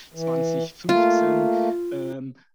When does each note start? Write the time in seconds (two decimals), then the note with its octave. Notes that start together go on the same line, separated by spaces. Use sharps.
0.14 E3
0.89 A3 A#3 F4